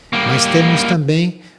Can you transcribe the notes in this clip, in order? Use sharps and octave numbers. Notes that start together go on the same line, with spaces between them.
G3 A#3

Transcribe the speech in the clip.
mas termos também